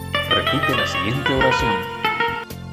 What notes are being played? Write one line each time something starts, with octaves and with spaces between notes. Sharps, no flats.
D5
D#5
E5
D#5
C#5
D5
C#5
B4
A#4
B4
A#4
A4
A#4